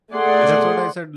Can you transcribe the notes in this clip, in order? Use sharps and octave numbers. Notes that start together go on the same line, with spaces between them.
A3 G#4 D5 F#5 C6